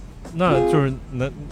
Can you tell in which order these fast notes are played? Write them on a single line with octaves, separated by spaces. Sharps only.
C4 F4 G#4